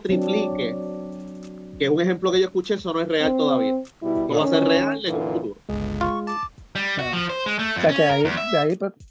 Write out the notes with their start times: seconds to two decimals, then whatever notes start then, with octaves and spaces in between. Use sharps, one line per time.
0.09 F#3 C4 D4
3.21 C4
4.02 B2 G3 E4
4.40 D#3 C#4
5.07 F#2 A#2 D3 E3
5.69 G1 C#2 G#3 G#4
6.01 F4 C#6
6.27 A5 D6
6.75 G3
6.99 F#4
7.13 F3
7.30 C5
7.46 G#3
7.59 A3
7.76 F2
7.89 C#4
8.09 A#4
8.25 E2
8.37 E5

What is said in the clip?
triplique, que es un ejemplo que yo escuché, eso no es real todavía. No, va a ser real en un futuro. O sea que ahí, de ahí pues,